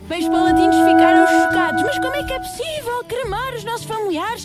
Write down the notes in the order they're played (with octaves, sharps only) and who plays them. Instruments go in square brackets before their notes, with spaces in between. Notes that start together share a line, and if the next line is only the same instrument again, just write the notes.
[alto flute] E4 [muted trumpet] F#5